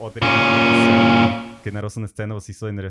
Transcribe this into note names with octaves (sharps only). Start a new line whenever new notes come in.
A#2 C#4